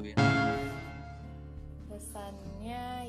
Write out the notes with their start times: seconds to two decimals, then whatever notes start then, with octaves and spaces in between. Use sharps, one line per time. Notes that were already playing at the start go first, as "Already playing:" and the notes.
0.17 A2 C#3 F5